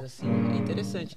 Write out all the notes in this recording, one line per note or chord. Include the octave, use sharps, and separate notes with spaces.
G2 A#2 C#3